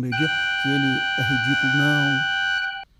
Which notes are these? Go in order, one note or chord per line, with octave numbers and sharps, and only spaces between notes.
G5 F#6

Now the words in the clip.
meio-dia, que ele é ridículo. Não.